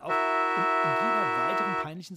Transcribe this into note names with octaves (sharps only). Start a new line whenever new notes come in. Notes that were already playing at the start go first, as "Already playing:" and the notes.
E4 F#4 A#4 E5